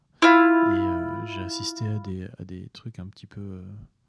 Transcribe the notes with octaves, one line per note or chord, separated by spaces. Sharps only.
E4 F4